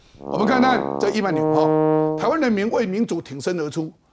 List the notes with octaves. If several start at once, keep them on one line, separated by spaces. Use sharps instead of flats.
C#2
D#3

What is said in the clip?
我们看看这一万纽哈，台湾人民为民主挺身而出，